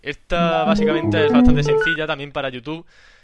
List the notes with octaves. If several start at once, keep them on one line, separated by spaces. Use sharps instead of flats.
F3
F#5
G#3
A#4
E4
G#2
A4
B3
D3
A4
F#6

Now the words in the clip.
Esta básicamente es bastante sencilla también para YouTube